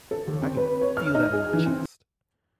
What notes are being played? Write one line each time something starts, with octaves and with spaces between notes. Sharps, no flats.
A4
D#2
C4
B4
C#5
F6
D#4
G#4
E3
C4